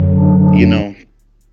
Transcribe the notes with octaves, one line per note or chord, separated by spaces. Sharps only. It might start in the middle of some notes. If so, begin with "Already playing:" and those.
Already playing: F#2 D3 F#3
D4